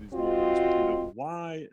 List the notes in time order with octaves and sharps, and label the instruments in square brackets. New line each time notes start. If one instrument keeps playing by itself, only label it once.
[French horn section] C4 F4 F#4 D#5